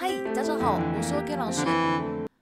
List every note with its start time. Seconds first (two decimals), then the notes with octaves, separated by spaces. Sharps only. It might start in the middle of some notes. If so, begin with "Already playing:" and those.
Already playing: C4
0.09 G4
0.25 A3
0.44 E4
0.60 F2 D3
0.78 E3
0.96 A#3
1.13 G4
1.31 F3
1.48 C4
1.56 D3
1.65 F2 E3
1.83 D3
2.00 A3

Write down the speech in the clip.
嗨，大家好，我是 OK 老师。